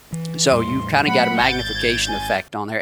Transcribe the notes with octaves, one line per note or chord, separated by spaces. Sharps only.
E3
E2 A2 G3 C6
A#2 F#3 A3 F#5 B5
G#1 G6 A6
G#6
G#5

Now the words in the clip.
So you've kind of got a magnification effect on there.